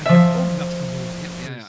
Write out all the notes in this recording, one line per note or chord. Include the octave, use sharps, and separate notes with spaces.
F3 E5